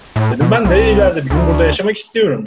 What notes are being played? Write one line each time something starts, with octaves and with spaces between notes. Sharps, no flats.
A2
B2
C2
D2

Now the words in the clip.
Dedim ben de ileride bir gün burada yaşamak istiyorum.